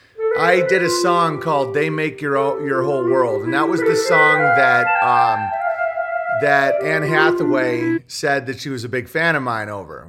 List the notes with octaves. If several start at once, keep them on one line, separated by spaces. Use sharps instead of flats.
A4
B4
C5
B4
F4
G4
A4
G4
F4
F4
F4
G4
E4
G4
B4
A4
C5
B4
G5
F5
A5
G5
G5
A5
G5
E5
F5
E5
F5
E5
F5
E5
F5
E5
F5
E5
D5
G4
G4
F4
F4
D4
E4
E4